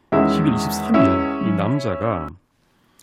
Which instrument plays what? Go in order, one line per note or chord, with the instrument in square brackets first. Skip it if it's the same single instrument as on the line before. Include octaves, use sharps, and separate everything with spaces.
[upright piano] E2 D#3 G#3 C#4 E4
C#4 E4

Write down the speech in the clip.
10일 23일 이 음. 남자가